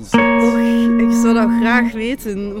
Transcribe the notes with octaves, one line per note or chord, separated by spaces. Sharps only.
A#3 C#5